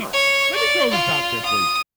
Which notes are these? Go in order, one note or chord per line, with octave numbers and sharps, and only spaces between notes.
C#5
D5
F4
D#6